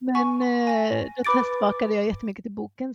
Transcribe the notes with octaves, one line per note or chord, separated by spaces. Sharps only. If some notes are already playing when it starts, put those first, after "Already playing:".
G#5 C#6
C6
G#5 A#6
B4 B5 D6 A6 D7